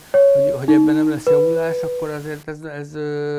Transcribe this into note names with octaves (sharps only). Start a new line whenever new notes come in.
C#5
D#4
B4